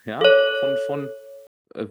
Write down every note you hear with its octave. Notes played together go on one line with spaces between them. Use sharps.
A4 C#5